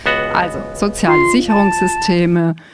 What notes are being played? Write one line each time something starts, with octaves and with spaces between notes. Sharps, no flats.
C#2 B3 F#4
F4 C6
A5